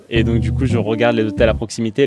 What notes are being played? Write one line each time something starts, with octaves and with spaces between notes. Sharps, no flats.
D#2 B2 A#3 B3
G#2 F3 A3 B3
D4
F1 C#2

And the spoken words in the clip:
Et donc du coup, je regarde les hôtels à proximité.